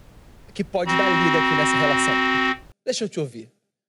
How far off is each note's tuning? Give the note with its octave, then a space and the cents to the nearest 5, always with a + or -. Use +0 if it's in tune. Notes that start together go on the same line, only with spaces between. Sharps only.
C4 +0 F#4 +10 B5 -45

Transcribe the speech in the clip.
que pode dar liga aqui nessa relação. Deixa eu te ouvir.